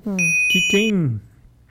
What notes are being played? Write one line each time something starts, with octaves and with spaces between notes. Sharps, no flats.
D#7
F#7